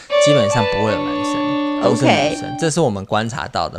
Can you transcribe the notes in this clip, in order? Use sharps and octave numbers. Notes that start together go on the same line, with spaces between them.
C#5 D5
B4 A5
D4 C#5
G5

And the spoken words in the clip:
基本上不会有男生。都是 OK 女生这是我们观察到的。